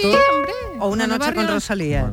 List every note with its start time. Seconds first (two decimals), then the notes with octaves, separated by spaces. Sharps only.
0.13 C#5